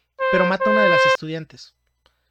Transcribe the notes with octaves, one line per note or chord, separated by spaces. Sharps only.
C5
C5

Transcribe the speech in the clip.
pero mata a una de las estudiantes.